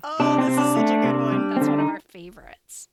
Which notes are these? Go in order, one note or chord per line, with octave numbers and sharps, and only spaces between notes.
C3 D4
C4
C3
D4
A3
C3
G3
D3 C4
D4
D#4